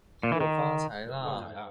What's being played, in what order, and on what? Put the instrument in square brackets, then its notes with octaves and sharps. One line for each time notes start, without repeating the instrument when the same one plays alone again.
[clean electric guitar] A#2
E3
D#3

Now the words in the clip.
又发财啦发财啦！